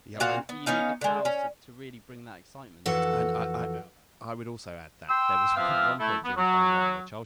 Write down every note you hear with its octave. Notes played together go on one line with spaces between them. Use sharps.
A#2 F#4 F5
B3
B3 C#4 D#4 F5
D3 G#3
C#4
F2 E3 F#4 A4 F#5
G5 C6 E6
F3 B3 C4 E5 F5
A3 E4
B3
F#3